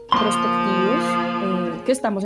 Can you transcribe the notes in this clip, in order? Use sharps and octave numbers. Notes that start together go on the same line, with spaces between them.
F3 A#3 C6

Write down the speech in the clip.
prospectivos eh, que estamos